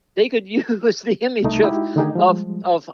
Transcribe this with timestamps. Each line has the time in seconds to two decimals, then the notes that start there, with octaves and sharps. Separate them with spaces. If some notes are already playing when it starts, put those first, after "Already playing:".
1.44 C2 A3 D#4
1.63 G#3 D#4 E4 F#4 G4
1.96 D3 D#3 A3 D#4 G4 G#4
2.15 F3 G3 G#3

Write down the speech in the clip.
They could use the image of of of